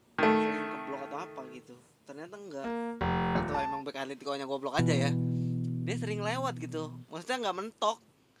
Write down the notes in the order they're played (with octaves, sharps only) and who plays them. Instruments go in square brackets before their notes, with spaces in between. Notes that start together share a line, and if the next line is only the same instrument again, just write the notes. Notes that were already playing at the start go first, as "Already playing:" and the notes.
[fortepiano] D#3 A3
[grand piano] A#3
F1
D#1
A5
[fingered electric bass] B2 E3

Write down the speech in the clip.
sering keblok atau apa gitu. Ternyata enggak. Atau emang back Atletico-nya goblok aja ya. Dia sering lewat gitu. Maksudnya nggak mentok.